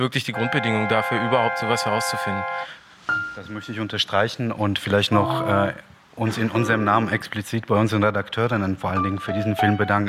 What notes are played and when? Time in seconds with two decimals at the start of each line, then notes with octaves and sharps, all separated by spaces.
0.34 C5 F5 G5 G#5 C6
3.09 F6
5.12 C3 E4 F5 C6
6.55 G2 F4 C5 D6
8.97 D6
9.28 E5
9.59 F#5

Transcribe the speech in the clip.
wirklich die Grundbedingung dafür, überhaupt sowas herauszufinden. Das möchte ich unterstreichen und vielleicht noch äh, uns in unserem Namen explizit bei unseren Redakteurinnen vor allen Dingen für diesen Film bedanken,